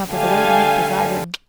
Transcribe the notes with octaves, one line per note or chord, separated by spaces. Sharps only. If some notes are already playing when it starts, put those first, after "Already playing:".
D3 G3 A3 F5 G#5